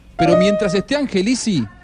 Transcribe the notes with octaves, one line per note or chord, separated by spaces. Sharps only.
F5
D4
D#5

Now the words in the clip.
Pero mientras esté Angelici,